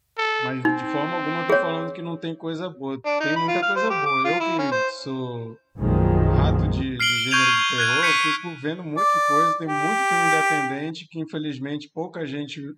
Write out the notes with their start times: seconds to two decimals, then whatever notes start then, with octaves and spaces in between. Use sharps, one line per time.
0.18 A4
0.65 C4 D#4
1.50 G#4 C#5
3.06 D4
3.20 D#4
3.36 B5
3.48 F4
3.62 F5
3.76 C5
3.90 G4
4.06 D6
4.24 F4
4.40 E4
4.58 C#4
4.72 C5
5.78 B1 F#2 A#2 D#3 F3 G#3
7.00 F6 C7 D7 F#7 G7
7.31 C#6 G6 G#6 D#7 F7
7.78 F#6 G#6 D#7
8.02 G6 B6 C#7 D#7
8.97 D5
9.67 G4